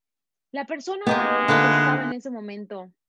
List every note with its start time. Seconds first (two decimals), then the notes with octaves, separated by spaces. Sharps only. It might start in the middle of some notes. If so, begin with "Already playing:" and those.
1.07 G#3 A#3 B3 D#4 G4
1.48 D3 A3 A#3 F4 B4